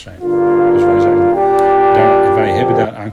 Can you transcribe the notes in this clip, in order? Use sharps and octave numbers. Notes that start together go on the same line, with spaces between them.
G2 D3 A#3 F4
A#2 G3 D4 G4
F2 D3 A#3 G4